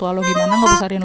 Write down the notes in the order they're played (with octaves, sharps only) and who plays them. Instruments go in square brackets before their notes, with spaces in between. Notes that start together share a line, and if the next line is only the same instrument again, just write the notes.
[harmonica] C5
D#5
B5
F4